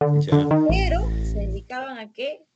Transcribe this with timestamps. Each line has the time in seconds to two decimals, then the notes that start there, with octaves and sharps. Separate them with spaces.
0.01 D3
0.32 D3
0.51 D#3
0.70 A1